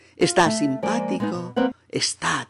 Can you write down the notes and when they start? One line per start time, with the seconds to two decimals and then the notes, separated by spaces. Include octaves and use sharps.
0.21 F4
0.45 A3 E5
0.83 F3 G#3 A#3 D5
1.20 G#3 B3 D#4
1.34 B2
1.56 G3 A#3 C4 B4 F#5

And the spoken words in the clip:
está simpático, está